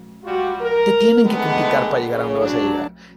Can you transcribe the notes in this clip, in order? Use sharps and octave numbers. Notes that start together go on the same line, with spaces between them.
G3 F4 F#4
A#4
D3 D#3 G#3 A3 B3
C#3
F#3 D4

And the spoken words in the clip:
Te tienen que criticar para llegar a donde vas a llegar.